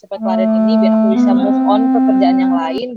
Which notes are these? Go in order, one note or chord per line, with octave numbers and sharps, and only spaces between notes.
A3
B3
C4
C4